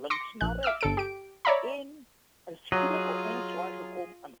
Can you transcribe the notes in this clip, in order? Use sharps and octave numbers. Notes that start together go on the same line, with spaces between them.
C6 D6 A#6 C#7
A#1 F#6
E5 D6 E6 F6
G1 A4 D7
G4 D7
C#5 D5 E5 A#5 B5
F#3 F4 G#4 D#5